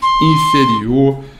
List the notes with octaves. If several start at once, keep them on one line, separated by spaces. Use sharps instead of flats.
C6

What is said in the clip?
inferior.